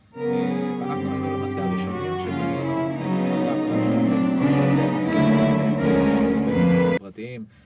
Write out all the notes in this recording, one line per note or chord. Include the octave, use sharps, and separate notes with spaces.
C#3 F#3 B3 A#4
G#4
G2 D3 G3 C4 G4
G4
F#2 D#3 F#3 G4
F#4
C#3 F3 A#3 C#4 F4
E4
C#3 F#3 B3 D#4
A#2 F#3 A3 C4
D4
C#3 F#3 B3 D4
D#4
D#2 D3 F#3 A3 E4
D2 D3 F3 G#3 C#4 A#4
F2 D3 F3 A#3 B4